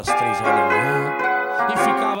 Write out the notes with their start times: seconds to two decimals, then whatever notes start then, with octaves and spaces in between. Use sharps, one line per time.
0.07 G4 D5 F5 G#5
0.44 G#3 C#4 F4 C5
0.70 G#4 B4
1.19 B4 F#5
1.59 A#3
1.76 C4 F4 G4 C#5